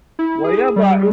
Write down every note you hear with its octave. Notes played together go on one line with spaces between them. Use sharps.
E4
G#4
G3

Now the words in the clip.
wa yadacu